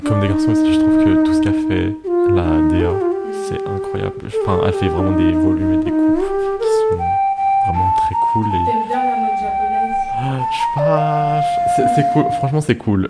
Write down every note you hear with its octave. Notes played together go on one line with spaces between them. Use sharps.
D4
D#4
G4
F4
D#4
A4
G4
F4
G4
A4
G4
A4
A4
G4
D4
D#4
D#4
D#4
F4
D#4
G4
A#4
A4
G5
G5
A5
A#5
A#5
A5
A5
G5
A5
A#5
D5
F5